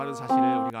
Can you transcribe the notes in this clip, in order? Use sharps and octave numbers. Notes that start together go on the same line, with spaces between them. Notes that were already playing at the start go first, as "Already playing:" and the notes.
Already playing: A#3
C4